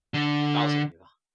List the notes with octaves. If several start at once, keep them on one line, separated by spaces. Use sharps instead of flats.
D3